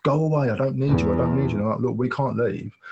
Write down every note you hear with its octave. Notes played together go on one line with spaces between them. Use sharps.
E2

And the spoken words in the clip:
Go away! I don't need you. I don't need you. And I'm like, look, we can't leave.